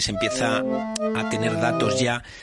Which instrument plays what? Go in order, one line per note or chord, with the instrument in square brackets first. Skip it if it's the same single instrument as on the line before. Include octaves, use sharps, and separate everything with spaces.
[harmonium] E5
C3 D#5
D#5
A3
E5
F5
A3 D#5
F5
E3
E5
C3 D#5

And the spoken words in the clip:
se empieza a tener datos ya